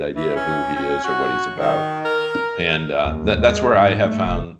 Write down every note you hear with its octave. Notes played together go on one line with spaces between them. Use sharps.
E3
C#4
C#4
F#4
D#3
A#4
D#2
G#3
G#2
A3
F1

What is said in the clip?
idea of who he is or what he's about, and uh, that, that's where I have found